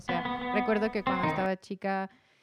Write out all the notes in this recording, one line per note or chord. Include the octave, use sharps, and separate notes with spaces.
B3
B3
B3
C4
D#3 D#4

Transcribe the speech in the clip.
sea, recuerdo que cuando estaba chica